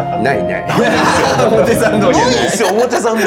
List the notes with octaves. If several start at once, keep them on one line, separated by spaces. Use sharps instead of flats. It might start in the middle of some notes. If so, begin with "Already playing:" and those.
Already playing: C#3 F3 F5
F3 F5
F3 D#5
F4
D#3
F2
F2 C5
C3
C2 C#5
D#3 D#5
C3 F5
C2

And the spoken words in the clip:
ないない。表参道にはない。んないですよ表参道に。